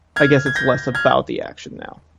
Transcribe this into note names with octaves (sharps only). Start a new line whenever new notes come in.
F6 G#6
G#6
G6 A#6
F6 G#6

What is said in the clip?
I guess it's less about the action now.